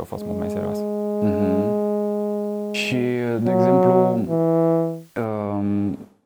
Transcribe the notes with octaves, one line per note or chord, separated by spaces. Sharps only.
G#3
F#3
E3